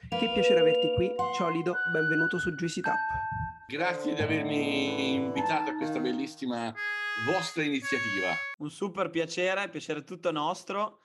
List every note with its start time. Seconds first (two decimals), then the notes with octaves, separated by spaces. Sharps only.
0.12 A#3 B4 F7
1.19 F#5 C6
1.74 F#6
2.84 A5 G6
3.78 D3 C5
4.19 A2 D#4 D#5 A5
4.57 E2
4.87 E3
5.37 D#4 A5
5.81 D#3 F5
6.77 G#4
7.84 C#5